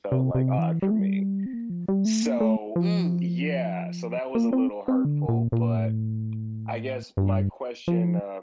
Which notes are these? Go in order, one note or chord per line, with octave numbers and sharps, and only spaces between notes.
C3
C3
E3
G3
A3
G3
C4
A#3
F3
G3
A3
A#3
A3
F3
A#3
C4
C4
D3
A#2
A#2
A2
G2
F3